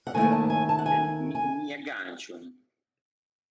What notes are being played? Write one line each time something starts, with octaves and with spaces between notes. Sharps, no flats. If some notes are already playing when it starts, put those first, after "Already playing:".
F#5
D#2 D#3 A3 E4 G#5
A5
G#5
A5
F#5
G#5
G#5